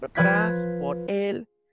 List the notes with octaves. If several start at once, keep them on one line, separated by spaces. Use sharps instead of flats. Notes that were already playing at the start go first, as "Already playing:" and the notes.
F3 B4 G#6 B6